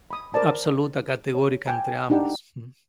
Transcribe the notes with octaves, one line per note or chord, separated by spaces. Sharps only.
B5 D#6
A#4 C5 D5 A5
C#5
G5 G#5 A#5
D4 D#4 G4 F#5 G5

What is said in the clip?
absoluta, categórica entre ambos?